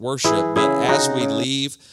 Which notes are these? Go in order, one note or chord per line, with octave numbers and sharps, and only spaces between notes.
E3 E4 G#4
C#3 E4 G#4
C#3 D#4 F#4
C#3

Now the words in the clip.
worship, but as we leave